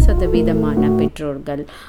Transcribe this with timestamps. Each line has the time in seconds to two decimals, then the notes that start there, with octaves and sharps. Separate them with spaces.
0.01 D#4
0.10 F4
0.18 F#4
0.26 A4
0.34 A2 A#4
0.55 A4
0.77 A2 F#4